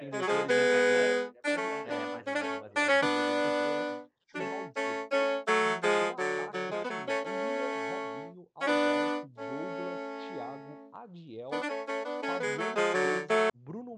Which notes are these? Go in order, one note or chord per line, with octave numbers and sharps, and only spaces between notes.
G#3
F#3
F3 G#3
G#3 B3
D4
A3 C#4
B3 D4
C#4
D4
A3 C#4
D4
C#4
B3 D4
D4
A3 C#4
A3 C#4
A3 C#4
F#3 A3
F3 G#3
D3 F#3
D3 F#3
F3 G#3
B3
F#3 A3
A3 C#4
A3 C#4
C#4
B3 D4
A3 C#4
B3 D4
D4
A3 C#4
A3 C#4
B3 D4
A3 C#4
G#3 B3
F#3 A3
F3 G#3
D3 F#3
F#3 A3